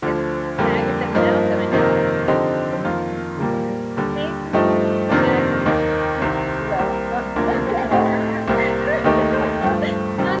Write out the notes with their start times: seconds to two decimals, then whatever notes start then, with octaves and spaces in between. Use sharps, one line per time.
0.02 D2 D3 F3
0.58 F2 D3 G3 A#3
1.15 G2 F3 A#3 D#4
1.71 F2 C3 D#3 A#3 D#4
2.28 D3 F3 C4 D#4 G4
2.84 F2 D#3 A#3 F4
3.40 A#2 G3 A#3
3.97 D#2 D3 G3
4.53 G2 F3 A3 D#4 G4
5.09 F2 C3 D#3 A#3 D4
5.66 D#2 D#3 A#3 D#4
6.22 C2 C3 D#3
6.79 C2 C3 G3 A#3
7.36 D2 C3 F3 A#3 D4
7.91 A2 A3 C4 D#4 G4
8.48 C2 C3 G3 A#3
9.04 D#2 D#3 A3 D#4 G4
9.61 G2 F3 A3
10.18 C3 D#3 G3 C4